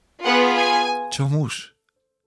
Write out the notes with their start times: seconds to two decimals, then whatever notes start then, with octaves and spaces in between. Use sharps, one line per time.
0.25 B3 F4 G#4 F#5
0.57 G#5